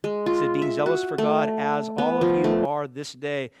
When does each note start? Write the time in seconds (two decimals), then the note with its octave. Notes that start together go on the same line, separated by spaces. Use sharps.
0.04 G#3
0.26 F4
0.62 E5
0.86 F#4
1.18 A3
1.98 B3
2.21 F3
2.44 A3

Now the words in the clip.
He says, being zealous for God as all of you are this day.